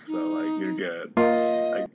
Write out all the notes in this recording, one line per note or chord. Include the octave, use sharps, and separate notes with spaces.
D#4
A#3 F4 D#5